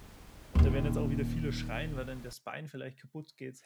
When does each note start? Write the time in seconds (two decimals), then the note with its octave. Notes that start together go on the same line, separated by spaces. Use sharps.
0.55 D#1 D#2